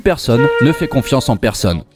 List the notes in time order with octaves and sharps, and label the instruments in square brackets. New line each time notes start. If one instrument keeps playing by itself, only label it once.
[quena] A#4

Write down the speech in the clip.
personne ne fait confiance en personne.